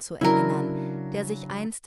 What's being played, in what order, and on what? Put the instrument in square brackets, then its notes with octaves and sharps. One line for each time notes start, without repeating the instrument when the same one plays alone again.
[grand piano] C#3 F#3 D4 [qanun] E4 A#4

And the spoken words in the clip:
zu erinnern, der sich einst